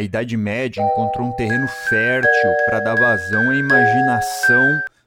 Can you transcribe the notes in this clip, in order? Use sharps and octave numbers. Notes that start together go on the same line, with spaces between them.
B4 D#5 G5
G#6
G6
A#4 D5 F#5 G#6
G#6
G#6
G6
G#4 C#5 F#5 G#6
G6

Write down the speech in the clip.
Idade Média encontrou um terreno fértil para dar vazão à imaginação